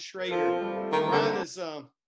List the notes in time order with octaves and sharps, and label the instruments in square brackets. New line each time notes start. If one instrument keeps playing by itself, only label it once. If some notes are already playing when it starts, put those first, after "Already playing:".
[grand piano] A#4
[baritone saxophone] F3 [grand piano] A4
[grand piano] C4
G3
A3
[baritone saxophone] D#3 [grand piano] A#3
[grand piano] C4
[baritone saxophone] D3
[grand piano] A4